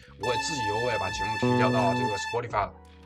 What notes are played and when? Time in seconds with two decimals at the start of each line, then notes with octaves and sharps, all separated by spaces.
0.23 A5
1.43 B2